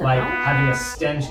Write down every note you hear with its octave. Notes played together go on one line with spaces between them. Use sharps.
B3